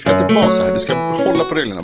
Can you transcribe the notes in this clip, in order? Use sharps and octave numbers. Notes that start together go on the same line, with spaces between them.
F#2
A3
F#3
E3
C#4
F#4